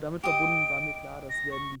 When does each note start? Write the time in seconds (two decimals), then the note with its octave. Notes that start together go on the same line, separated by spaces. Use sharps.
0.24 G4 D#5 D7
1.30 A#6
1.51 C#6